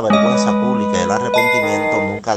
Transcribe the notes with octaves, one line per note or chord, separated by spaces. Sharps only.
G#3 C#4 D#5
B4
D#5 A5 C7
D#3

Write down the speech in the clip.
vergüenza pública y el arrepentimiento, nunca